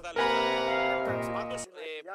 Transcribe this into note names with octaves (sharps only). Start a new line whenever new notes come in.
C3 A#3 A#4 B4 F#5 G#5 A#5 B5
F5
A#2 D#5